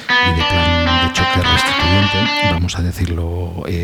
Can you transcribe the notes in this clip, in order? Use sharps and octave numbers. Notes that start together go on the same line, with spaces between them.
B3
D4
C4
C4
B3
C4
C#4
D4
D4
D4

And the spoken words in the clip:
y de plan de choque restituyente, vamos a decirlo,